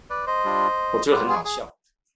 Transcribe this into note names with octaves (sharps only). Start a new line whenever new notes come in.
B4 D5
C5 D#5
G3 D4 F4
G3 B3 F4 B4 D5
G#4
G#4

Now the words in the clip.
我觉得很好笑，